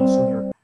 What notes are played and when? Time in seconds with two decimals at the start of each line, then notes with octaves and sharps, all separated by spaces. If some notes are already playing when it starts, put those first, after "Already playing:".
Already playing: G3 C4